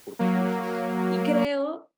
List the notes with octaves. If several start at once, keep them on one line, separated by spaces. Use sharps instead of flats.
F#3 A#3